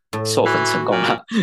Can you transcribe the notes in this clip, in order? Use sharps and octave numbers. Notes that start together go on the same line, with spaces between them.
A2
E3 F#4
A#2